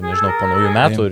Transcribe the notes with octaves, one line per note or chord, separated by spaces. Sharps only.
G#4
A4
A#4
A#4
A4
G#4